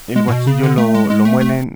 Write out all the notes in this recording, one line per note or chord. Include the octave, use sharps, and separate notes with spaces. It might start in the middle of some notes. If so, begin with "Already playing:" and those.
G#3
A2
B2
C#3
D3
A3
G#3
G#3
A3
A3